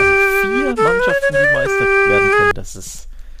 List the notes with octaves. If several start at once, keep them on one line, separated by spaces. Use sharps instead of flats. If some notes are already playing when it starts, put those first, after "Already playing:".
Already playing: G4
A4
A#4
B4
C#5
C#5
C#5
D5
C#5
G4
G#4